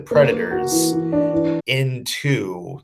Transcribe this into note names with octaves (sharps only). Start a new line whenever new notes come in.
A#3
A#3
F#4
E3
E3
D4
E3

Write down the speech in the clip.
Predators into